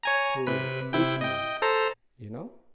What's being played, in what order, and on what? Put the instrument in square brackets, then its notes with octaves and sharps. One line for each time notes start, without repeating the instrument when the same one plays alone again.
[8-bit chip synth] C#5 G#5 A#5
C3 B4 B6
C3 E4 G5
D#5 G5
A4 C5 A#5